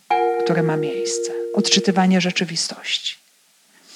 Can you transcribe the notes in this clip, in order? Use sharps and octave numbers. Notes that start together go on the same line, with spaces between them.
F4 A#4 F#5 G#5